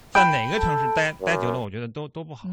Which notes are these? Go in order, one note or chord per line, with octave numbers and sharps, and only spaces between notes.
G5 B5
A4
F#2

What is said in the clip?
在哪个城市待待久了，我觉得都都不好。